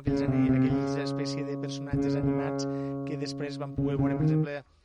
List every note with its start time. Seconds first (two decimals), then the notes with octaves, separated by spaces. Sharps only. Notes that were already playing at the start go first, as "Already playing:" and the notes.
0.07 C#3
0.28 C3
0.49 C3
0.70 C#3
1.93 C#3
2.23 C#3
3.78 C#3
3.99 C#3
4.20 D#3